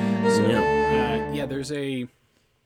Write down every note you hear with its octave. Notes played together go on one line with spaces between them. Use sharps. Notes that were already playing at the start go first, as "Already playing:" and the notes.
Already playing: A2 G3 A#3
A#4
D2 D3 A3 A4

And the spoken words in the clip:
So, yeah, uh, yeah there's a.